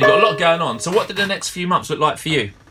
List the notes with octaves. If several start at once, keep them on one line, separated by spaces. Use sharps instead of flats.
G#4 D#5 C#6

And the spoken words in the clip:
You've got a lot going on. So, what did the next few months look like for you?